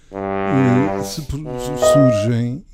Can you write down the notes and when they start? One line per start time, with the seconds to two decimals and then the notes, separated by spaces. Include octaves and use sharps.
0.13 G2
1.45 B2
1.82 D#5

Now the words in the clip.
uh, se, surgem